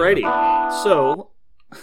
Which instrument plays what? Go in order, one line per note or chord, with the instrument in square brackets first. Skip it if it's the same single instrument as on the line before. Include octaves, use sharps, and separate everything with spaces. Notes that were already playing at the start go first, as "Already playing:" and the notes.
[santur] B3 D4 E4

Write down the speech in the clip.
Alrighty. So,